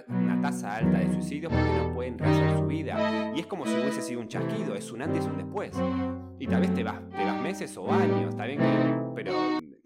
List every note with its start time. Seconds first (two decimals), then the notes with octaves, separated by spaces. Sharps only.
0.10 B2 F#3 B3
0.80 E2 D#3 F#3
1.51 E2 B2 G3 D#4 A4
2.21 F#2 D#3 G3 D#4
2.92 A3 E4 A4 D#5
3.63 A3 E4 B4 D#5
4.33 C3 E3 A3 E4
5.04 G2 D#3 G3 C4
5.74 F#2 F#3 C4 F#4 C5
6.45 F#2 F#3 A3 C4
7.16 G3 D#4 G4
7.86 A2 G3 B3 D#4 G4
8.57 C3 E3 A3 C4 D#4
9.27 D#4 F#4